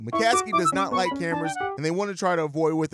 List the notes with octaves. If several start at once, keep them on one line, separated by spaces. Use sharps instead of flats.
E4 C#6
F#4 D6
E4 D6
E6
C#4
D6
B3 C#6
B5
C#4
D4 A5
G5
F#5
G4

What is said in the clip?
McCaskey does not like cameras, and they want to try to avoid with.